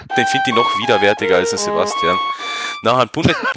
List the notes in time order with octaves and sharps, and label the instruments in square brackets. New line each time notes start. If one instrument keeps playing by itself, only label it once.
[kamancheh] G5
C#6
G#5
A#4
G#3
C#6
D6